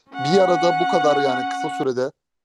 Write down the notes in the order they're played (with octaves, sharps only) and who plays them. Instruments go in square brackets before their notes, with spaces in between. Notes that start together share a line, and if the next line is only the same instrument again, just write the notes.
[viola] C#4 F#5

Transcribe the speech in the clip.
bir arada bu kadar yani kısa sürede